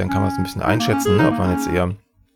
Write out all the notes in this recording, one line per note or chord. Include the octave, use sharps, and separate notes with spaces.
C#4
D#4
A#3
C#4
G#4
D#4
A#3
C#4